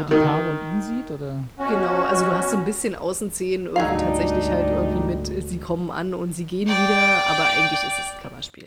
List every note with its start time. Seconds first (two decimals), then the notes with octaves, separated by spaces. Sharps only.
0.11 D#3
1.59 B2 C#4 F#4
3.76 D2 G#2 F#3 G3 D4 D#4 G#4 F5
6.66 D5 G5